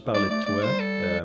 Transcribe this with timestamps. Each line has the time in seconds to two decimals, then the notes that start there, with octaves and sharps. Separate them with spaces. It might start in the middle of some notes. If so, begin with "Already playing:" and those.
0.14 G3 D5
0.30 A3 D5
0.47 A3 D5
0.63 G3 C5
0.80 A4